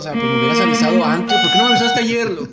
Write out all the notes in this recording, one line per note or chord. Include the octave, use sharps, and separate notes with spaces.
A#3
F#5